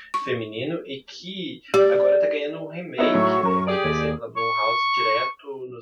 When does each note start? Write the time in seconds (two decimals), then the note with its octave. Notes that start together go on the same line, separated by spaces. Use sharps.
0.14 C#6
1.74 G4 D5
2.98 G#2 B3 D#4 E4 C#5 E5
3.14 A2 F#3 C#6
3.43 F#2 C#4 A#4
3.67 G4 G#4 D5 D#6
3.84 D#2
4.37 C#6